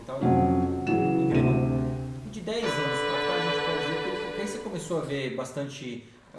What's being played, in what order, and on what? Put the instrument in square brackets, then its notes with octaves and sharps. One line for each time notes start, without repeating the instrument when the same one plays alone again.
[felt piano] F2 F#3 C#4
C#3 E3 F#3 E7
D2 C3 D#7
[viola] D3 B4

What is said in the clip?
e tal, ele não, não, não engrenou. E de 10 anos para cá, a gente pode dizer que, ele, que aí você começou a ver bastante